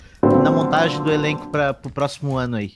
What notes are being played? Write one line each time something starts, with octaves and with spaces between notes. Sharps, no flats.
A#2 D3 F#3 A3 B3 C4